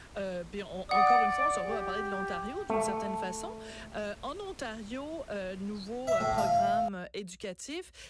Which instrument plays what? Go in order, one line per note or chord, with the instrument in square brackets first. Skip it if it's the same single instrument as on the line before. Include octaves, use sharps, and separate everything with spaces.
[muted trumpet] D5 [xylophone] F#5 D#6
[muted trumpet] G4
[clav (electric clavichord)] A3
[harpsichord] E5
A2
F5